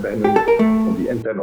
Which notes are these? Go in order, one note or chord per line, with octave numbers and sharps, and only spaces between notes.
G4
A4
A#4
A3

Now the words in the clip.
beginnen op die interne